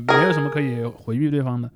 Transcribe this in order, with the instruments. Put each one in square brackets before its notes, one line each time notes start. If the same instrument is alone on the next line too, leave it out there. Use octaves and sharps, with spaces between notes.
[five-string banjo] G#4 A#4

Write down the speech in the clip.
没有什么可以回避对方的。